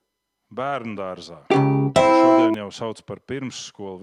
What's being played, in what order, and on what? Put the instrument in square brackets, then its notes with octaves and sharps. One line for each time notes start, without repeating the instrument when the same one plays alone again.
[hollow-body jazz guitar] C#2 C#3 G4
[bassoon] C4 [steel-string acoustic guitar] E4 [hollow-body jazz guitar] C5 E5